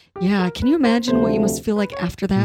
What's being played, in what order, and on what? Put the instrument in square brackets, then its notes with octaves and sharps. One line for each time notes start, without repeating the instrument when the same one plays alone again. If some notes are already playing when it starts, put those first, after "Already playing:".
[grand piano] G4
A#4
B4
C5
[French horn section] D2 C3 F3 A3 [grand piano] C5
[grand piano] B4
C#5